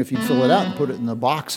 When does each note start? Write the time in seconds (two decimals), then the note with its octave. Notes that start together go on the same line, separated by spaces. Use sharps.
0.15 A3
0.25 B3
0.55 F#3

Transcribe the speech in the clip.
If you'd fill it out and put it in the box